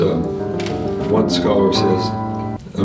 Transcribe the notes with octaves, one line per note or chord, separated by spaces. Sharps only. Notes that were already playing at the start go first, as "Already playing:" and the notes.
Already playing: E3
D2
G3
G#2
F3
D2
G3
C#2
F3
F2
G3 A#5
G2 B5
A2 C6
A2 B5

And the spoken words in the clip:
um, one scholar says, a